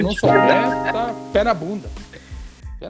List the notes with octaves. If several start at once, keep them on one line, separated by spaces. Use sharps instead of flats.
C3 D#4 G#4 D#5 F5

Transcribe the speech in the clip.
não indi- souber, tá pé na bunda. Pé